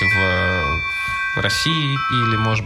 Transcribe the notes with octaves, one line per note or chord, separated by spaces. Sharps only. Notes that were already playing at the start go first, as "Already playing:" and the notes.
Already playing: C#6 B6 D7
G6
G6
C#6
C#6
G6
G6
C#6
E6
C#6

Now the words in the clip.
в в России или, может